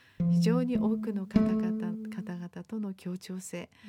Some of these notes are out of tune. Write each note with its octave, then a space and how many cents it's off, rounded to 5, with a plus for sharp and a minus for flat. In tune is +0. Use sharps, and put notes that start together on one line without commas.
F3 -30
A3 -30
A3 -20